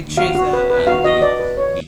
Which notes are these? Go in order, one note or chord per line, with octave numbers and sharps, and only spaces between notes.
F#4 F5
F#4
B4
B4
F#4 F5
F#4 D#5
B4 D5
B4
C#5